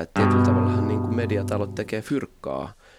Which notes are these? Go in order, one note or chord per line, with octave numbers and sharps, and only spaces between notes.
G2 B2